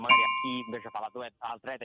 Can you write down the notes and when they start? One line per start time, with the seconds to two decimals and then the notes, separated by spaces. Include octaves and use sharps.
0.09 C6 C#7 D7 F7